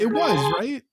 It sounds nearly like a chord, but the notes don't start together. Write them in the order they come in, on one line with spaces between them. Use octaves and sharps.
G#4 G#5 C6 A5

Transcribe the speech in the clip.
It was right.